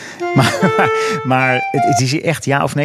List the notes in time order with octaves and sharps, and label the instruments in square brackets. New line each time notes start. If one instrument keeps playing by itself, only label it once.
[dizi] F4
A4
G5
F5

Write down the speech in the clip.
Maar, maar, maar het, het is hier echt ja of nee.